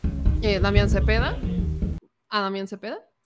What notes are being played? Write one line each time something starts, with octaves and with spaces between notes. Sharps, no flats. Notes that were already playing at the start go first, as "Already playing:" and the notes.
C#2
D#4
D#3
G#2
A2
C2
D3
F3
D#2
E2